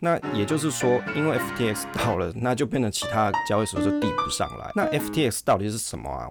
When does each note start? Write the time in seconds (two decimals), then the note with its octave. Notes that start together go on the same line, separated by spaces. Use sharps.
0.22 F#2 D3 F#3 G#3 C#4
0.49 A#2
0.80 G2 G3 D5 F#5 A6 D7
1.06 F1 A2 F6 C#7 E7
1.35 C#2 G#2 G3 F4 C6 A#6
1.98 C2 E3 A4 D5 E5
3.02 D5
3.34 A#5
3.76 D4
4.02 B4
4.18 D6
4.81 D#4
4.99 G#2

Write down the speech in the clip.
那也就是说，因为 FTX 倒了，那就变成其他交易所就递不上来。那 FTX 到底是什么啊？